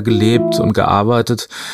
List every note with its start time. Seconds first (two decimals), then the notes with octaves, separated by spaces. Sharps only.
0.09 F4
0.33 E3 A3 E4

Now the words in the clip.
gelebt und gearbeitet